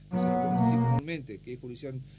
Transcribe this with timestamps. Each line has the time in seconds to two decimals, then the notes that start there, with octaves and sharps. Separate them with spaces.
0.12 F#3 B3
0.53 B2 A#3